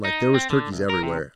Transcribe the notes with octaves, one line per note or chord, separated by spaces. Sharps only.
D#4
C4
D3
C2
A#4
C3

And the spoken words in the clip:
Like there was turkeys everywhere.